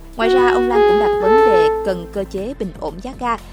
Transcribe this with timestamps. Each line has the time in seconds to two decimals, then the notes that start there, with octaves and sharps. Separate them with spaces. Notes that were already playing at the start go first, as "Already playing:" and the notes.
0.22 F#4
0.73 G#4
1.23 A4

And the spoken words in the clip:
Ngoài ra, ông Lan cũng đặt vấn đề cần cơ chế bình ổn giá ga